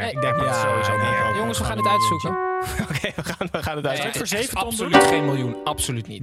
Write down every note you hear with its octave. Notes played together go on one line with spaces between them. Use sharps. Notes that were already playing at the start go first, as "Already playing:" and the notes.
D5
C5
C6
F#4
A#3 D4 F#4 G4 B4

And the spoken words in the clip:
Nee, ik denk het sowieso ja, meer. ja. Jongens, we gaan het uitzoeken. Oké, we, gaan, we gaan het Nee, uit. voor zeven ton absoluut geen miljoen. Absoluut niet.